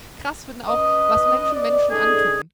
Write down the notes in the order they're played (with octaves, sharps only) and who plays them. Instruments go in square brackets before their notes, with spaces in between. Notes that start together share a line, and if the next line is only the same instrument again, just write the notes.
[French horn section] C#4 B4 [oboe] D#5
[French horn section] D5
[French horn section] C#4 D#4 A4 [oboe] G#4